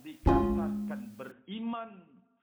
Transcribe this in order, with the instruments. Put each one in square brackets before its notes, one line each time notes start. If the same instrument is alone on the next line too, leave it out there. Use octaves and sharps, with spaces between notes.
[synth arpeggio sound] A2 C#4 F4 [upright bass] G#3